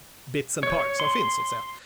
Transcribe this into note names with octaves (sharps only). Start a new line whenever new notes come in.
C#5
C6